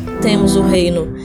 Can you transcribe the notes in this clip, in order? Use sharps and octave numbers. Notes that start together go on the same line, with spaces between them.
E3 G3 B3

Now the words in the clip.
temos o Reino